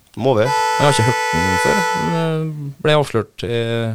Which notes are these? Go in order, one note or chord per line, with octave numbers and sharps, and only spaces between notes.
A4 B4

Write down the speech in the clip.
Må vi? Jeg har ikke hørt den før. Eh, Ble avslørt i